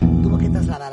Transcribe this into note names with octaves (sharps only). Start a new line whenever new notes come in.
A#1 E2